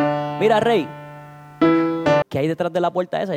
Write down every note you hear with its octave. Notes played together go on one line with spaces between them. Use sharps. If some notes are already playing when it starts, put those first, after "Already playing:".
Already playing: D3 D4
E3 E4
D3 D4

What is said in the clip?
Mira, rey, ¿qué hay detrás de la puerta esa?